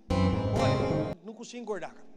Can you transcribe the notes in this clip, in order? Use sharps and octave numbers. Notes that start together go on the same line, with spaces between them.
F#2 E3 C4 F#4
G#2
A2 C#3 G#3 C4
C3
C#3
D#3